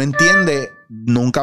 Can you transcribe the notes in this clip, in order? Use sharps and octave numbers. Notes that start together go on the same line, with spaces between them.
D5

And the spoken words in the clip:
entiende, nunca